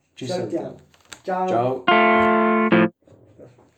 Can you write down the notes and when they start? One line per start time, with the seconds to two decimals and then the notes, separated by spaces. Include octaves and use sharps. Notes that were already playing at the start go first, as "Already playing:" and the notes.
1.88 A3 F4
2.72 A2 F3